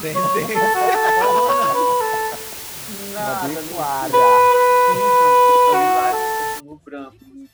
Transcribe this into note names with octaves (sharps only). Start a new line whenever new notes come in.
C#5
A4
F#4
A4
B4
C#5
B4
A4
B4
B4
B4
F#4
A4